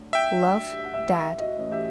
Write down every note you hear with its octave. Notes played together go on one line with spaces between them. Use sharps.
E5 G5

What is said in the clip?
Love, Dad.